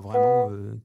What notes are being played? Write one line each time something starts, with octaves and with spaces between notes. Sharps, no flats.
B3